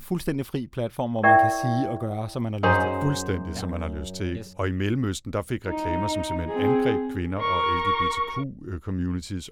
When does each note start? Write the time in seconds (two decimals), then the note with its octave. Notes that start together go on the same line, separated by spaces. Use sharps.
1.23 E4 A#4 D5 E5 G5 C#6
2.63 F#2 D#4 G#4 C5
5.68 D#4
6.48 C4 G#4
7.38 A#4 C#6